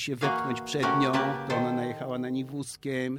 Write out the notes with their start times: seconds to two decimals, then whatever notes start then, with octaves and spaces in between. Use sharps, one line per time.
0.21 E3 A#3 F#4 G#4 F5
0.82 A3 C#4 F#4 G4 A#4
1.13 C#3 A#3 G4 B4 A5
1.50 D#3 A4 C5